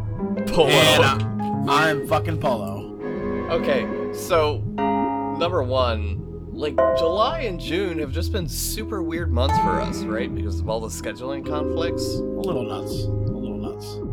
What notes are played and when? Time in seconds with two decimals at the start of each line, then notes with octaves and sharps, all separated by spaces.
0.19 G3
0.37 C5
0.63 F#4
0.81 D2
0.93 A2
1.39 G#5
1.53 C#3
1.77 A#6
2.99 D#3 G3 B3 F4 C5 C#5
4.78 C#4 G#4 F5 A#5
6.78 C5 E5 C6
9.49 F3 G3 G#3 A4
11.44 C4 D4 D#4 F#4 G4 C5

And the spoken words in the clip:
Polo. And I, I'm fucking Polo. Okay, so number one, like July and June have just been super weird months for us, right? Because of all the scheduling conflicts, A little nuts. A little nuts.